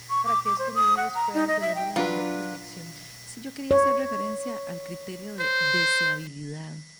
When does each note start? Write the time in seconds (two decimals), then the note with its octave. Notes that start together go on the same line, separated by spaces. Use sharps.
0.10 C#6
0.25 D6
0.45 D6
0.59 C5
0.75 D#6
0.97 F#5
1.15 A#5
1.34 D#4
1.48 D#5
1.61 E5
1.75 G5
1.96 F#3 D4 F4 B4
3.71 C#5
5.40 C5